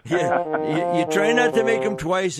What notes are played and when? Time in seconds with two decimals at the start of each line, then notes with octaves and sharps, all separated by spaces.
0.13 F3
0.45 D#3
0.76 F3
1.07 D#3
1.52 C3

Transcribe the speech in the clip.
yeah, you, you, try not to make them twice,